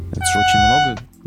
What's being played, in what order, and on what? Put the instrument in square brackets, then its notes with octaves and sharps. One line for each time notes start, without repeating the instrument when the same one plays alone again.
[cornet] F#5